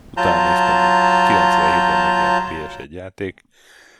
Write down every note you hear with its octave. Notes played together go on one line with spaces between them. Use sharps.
F#3 F4 A5 A#5 G6